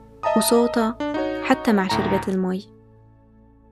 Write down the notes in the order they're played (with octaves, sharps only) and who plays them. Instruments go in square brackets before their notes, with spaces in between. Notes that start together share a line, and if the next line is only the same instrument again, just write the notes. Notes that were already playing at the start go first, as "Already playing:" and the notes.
[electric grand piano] D#5 E5 A5 A#5 D#6
D4
D#4 F#4 C#5
D2 A2 A#5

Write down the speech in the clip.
وصوتها حتى مع شربة المي.